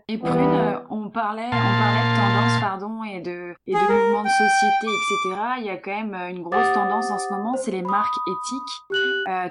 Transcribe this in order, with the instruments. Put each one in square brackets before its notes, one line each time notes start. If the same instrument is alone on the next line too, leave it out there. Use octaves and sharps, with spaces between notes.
[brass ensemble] E3 G3 B3
[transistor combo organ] A#2 F5 A5 C6
[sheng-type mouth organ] G#4
A#4
G5
D6
[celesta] G4 C5 F#5 D6 D#6 A6
C5
B5 D#6
G4 F#6 F#7